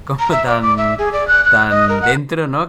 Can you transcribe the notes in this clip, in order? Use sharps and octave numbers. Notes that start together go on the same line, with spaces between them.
A#5
E5
D5
D6
E5
G#4
D5
F#6
F#6
D#5
A#4
F#5